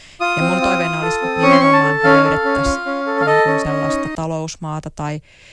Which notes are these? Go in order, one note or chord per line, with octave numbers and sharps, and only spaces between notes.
F4 D#6
C4
F4
F4
A4
C4
C#4 C#6
C6
C#4 C#6
A5
A4
C#4 F5
A4
C#4
F4
C#4
A4
F5
A4 D#5
C#4
C#4
D#4